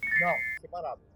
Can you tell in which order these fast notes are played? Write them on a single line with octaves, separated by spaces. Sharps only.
C#7 A#6 A6 C7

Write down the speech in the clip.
Não, separado.